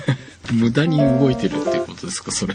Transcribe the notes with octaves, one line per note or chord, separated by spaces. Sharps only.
C4
A#3 C5 C#5 E5
D4 G#4 A4 B4
F4 G4 C5 E5